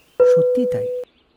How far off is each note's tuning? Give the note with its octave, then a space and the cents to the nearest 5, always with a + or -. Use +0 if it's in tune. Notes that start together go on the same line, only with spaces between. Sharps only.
B4 +15